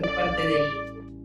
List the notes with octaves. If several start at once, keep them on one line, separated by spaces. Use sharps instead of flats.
D5